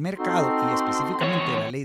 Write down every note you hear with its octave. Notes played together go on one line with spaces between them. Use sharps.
C4 D#4 F#4 A4 C6
E2 C#5